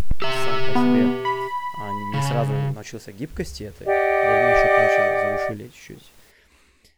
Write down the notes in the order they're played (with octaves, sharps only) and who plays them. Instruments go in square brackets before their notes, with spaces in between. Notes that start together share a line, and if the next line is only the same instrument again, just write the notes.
[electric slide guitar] G4 E5 [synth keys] E6
[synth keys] B3
B5
[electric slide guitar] C#3
[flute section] G4 D5 D#5 F#5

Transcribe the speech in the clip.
сам по себе а, не сразу научился гибкости этой, а тут меня еще, короче, за- задушили чуть-чуть.